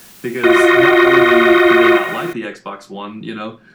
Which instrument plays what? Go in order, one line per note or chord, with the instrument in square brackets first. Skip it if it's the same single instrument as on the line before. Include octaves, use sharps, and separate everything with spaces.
[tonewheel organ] F4 F#4 D#5